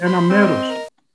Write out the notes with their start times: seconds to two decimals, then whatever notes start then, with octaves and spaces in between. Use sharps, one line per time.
0.06 C5 B5 C6
0.30 C4 C6
0.41 D#5
0.70 A#4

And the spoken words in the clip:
ένα μέρος